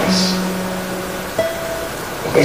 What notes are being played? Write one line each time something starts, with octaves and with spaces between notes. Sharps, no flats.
F#3
E5